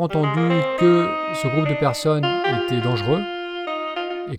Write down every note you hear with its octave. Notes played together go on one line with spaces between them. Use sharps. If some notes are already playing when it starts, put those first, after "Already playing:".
G3
G#3
A#3
C4
D#4
D4
F4
G4
F4
F4
D#4
F4
F4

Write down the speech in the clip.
entendu que ce groupe de personnes était dangereux et